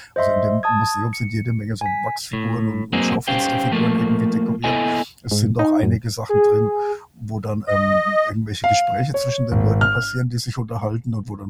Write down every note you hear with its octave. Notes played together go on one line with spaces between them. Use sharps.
C5 D#5 E5 C6
A5 D#6 G#6
C#7
G#5 B6
A2
F#3 A#3 C4 D#4 F#4 G#4
C#4 G4 C5 F5 G5
F3 A3 A#3
B3 E4 A4 D#5 G#5
G#2
D#4
F#2
G#4
D#5
F5
C#5
G#1
F6